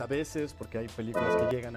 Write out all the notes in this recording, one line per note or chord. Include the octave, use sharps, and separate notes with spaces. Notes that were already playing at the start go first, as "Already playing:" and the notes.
F2 A3 B4 D#5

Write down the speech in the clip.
a veces, porque hay películas que llegan